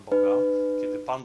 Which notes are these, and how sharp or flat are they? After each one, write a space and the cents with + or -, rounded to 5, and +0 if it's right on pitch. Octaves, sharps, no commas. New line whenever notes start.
D#4 -45 B4 +20